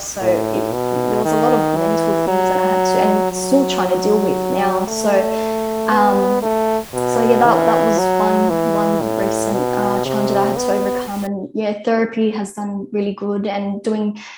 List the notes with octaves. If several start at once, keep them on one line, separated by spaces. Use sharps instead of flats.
A2
B2
D#3
E3
F#3
F#3
A3
B3
A3
B2
E3
F#3
E3
A2
B2
C3
B3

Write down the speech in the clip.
So it, there was a lot of mental things that I had to and still trying to deal with now. So um, so yeah, that that was one one recent uh, challenge that I had to overcome, and yeah, therapy has done really good, and doing